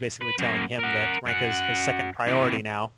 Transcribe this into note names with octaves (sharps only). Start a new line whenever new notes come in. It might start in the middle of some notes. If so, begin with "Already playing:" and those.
B4
F#2 A#3
A#4 F#5
F#2 F#5
C3 E3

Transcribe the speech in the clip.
basically telling him that Ranka's his second priority now.